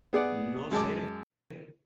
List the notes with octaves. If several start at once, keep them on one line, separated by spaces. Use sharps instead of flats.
B3 G#4 D5 F#5
F#2 G#3 A5 D6